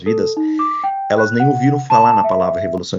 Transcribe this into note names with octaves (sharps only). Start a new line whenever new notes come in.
A4
D#4
D6
G5
F#6
F#5
A5
E5